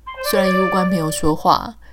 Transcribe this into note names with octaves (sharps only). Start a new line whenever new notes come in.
C6
C5
D5
C#5
D5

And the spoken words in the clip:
虽然医务官没有说话，